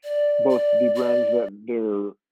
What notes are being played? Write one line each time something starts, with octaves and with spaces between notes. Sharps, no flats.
D5
D5
D5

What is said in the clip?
Both the brands that they're